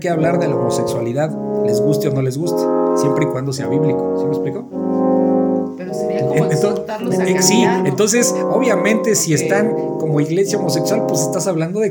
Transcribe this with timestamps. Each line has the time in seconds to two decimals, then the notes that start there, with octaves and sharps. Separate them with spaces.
0.12 C#3 F3 A#3 C#4
1.27 D#2 C#3 G#3
2.42 F3 C4 D#4 G#4
3.57 F#2 D#3 A#3 C#4
4.72 G#2 F#3 C4
5.86 D#2 D#3 G#3 D#4 F#4
7.01 F2 C3 F#3
8.15 D#3 F#3 C#4 F#4 C5
9.30 C#2 C3 D#3
10.45 C#3 F3 C4 D#4